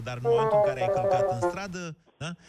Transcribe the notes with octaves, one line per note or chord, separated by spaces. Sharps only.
A#3
A3
G#3
G3
F#3
G3
F#3
G3
F#3
G3
F#3
F3